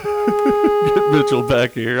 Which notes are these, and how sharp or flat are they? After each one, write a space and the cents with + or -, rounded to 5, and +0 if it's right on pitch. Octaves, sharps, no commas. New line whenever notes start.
G#4 -5